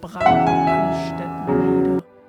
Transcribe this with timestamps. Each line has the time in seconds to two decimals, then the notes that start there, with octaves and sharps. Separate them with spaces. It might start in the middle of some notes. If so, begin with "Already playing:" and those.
0.21 E5
0.26 E2 C#3 E3 F#5
0.47 G#5
0.67 E5
1.47 E2 C#3 F#3